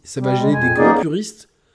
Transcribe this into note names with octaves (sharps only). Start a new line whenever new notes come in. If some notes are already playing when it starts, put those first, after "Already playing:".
G3
G#3
F2 G#5
A#3 B3 C#4 D#4 G#4 D5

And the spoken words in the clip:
Ça va gêner des gros puristes